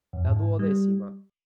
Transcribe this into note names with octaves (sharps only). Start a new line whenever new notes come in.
F2
G#2
G#2
G#2
G3